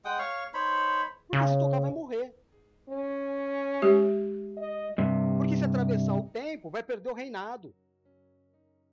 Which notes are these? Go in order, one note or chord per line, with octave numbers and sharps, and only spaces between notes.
G#3 F#5 G5 D#6
C#5 F5 C#6
D#4 C5 C#5 B5
C#3
C#4
G#3 G4 E5
D#5
G2 C3